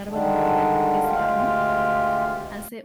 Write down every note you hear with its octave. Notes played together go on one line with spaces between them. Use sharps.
D3 D#3 G3 G#3 D4
D2 G#3 F4 G4 F5